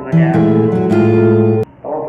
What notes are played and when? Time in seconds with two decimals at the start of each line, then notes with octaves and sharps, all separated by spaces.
0.12 E3 D5
0.33 A#2 G#3 A3 E4
0.72 F#3 F#4
0.90 A2 G#3 E4 F4 A4